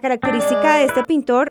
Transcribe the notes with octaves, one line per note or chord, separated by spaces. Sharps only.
C4 D4
G#3 D5
E4 B4